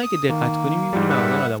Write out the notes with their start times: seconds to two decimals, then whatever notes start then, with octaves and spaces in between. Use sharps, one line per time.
0.03 D#6
0.29 D#3 A#3
0.93 G#2 G3
1.10 B4 E5 F#5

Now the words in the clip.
اگه دقت کنی می‌بینی معمولا آدم